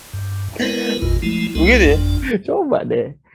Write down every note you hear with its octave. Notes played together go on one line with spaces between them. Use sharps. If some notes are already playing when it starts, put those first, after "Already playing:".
G2
G#3 B3 E4 A#4 B4
G#1 E2 A#2 F4
F3 G#3 A3 E4
C2 G#3 B3 E4 A4
G1 F2 D4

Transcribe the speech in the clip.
Begitu ya? Coba deh.